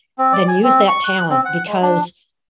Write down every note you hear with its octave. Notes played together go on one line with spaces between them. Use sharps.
C4
D5
G#5
C4
C#6
F#6
C4
F#5
G#3
D4